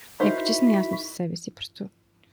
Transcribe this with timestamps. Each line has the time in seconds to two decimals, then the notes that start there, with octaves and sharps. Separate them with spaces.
0.20 D#4 E4 F#4 A#4 C5 E5